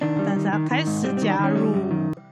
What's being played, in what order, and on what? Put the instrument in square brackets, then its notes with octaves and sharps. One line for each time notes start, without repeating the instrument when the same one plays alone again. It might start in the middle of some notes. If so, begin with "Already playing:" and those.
[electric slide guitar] D#3 D4
G3
D#3
D#3
D#3
G#2
G3 C4
C4
D#3
D4
D#3 C#4
G3
F#2
D#3